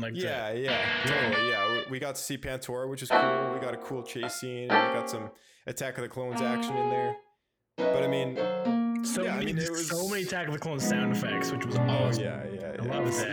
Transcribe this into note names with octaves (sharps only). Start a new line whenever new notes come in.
E3 A#3
D5
A3 A#3 C4 E4 F#4
F5
A#3 C#4 G4 A4 C5
A#3
G#4
F#3 C#4 E4 B4 D#5 E5
D#3 F#3 A4 C5 F5
A#3
C#3 F3 G#3 B3 D#4
A#2 C#3 E3 F#4
G#2 B2 G3 C#4 D4 G#4
G3
A3 B3 D#4 F4 B4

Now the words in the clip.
like the- Yeah, yeah, totally. Yeah, we, we got to see Pantora, which is cool. We got a cool chase scene. You got some Attack of the Clones action in there. But I mean, so yeah, I mean, was- so many Attack of the Clones sound effects, which was oh awesome. yeah, yeah, I love it's, that.